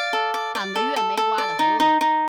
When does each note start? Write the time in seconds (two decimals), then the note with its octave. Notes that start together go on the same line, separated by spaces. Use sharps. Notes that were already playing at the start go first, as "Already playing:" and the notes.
Already playing: D5 F5
0.13 A4
0.34 D5
0.55 D5
0.76 A4
0.96 A4
1.17 A4
1.38 D5
1.59 D#4
1.80 D#4
2.01 D#4